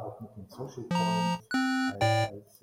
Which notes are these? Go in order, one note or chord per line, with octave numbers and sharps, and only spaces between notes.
F3 A#5
C4 F#6
A2 D5 G5